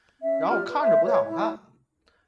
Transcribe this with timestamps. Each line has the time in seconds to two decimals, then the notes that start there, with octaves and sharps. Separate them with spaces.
0.21 C#4 E5
0.49 F4 G4 D5 F6
0.67 B4
0.82 C5 E5
1.05 B4 C#5
1.24 E4